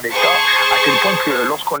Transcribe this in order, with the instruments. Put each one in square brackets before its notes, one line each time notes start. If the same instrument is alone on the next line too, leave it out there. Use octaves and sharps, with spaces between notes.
[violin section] G#4 C5 A5 C#6